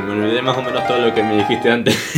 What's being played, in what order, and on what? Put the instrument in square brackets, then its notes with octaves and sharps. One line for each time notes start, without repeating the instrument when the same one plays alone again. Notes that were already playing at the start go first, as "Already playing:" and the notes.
Already playing: [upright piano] G#2 F3 B3 F4 G4 G#4 B4
D#5
D#5
D#5
D5
G5
F5
D#5
G5
G#5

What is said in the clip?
Me olvidé más o menos todo lo que me dijiste antes.